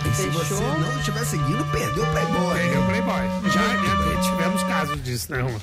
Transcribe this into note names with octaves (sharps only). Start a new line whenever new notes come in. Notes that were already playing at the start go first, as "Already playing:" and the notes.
Already playing: D3 D5
D#5
D5
D#3
E3
F3
F3
F#3
G3 D#5
D5
F#3 D5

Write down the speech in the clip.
E se Fechou? você não estiver seguindo, perdeu o Playboy. Perdeu o? Playboy. Já, já tivemos casos disso, né, Roma?